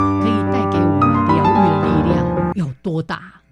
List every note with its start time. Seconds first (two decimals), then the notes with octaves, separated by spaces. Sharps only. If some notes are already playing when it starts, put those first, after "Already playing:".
Already playing: G2 D6
0.20 G3
0.47 G3
0.74 G2
1.02 A#3 D#6
1.14 C6
1.28 G3 B5
1.44 A5
1.55 G3 G#5
1.83 D#2
2.10 F3
2.37 F3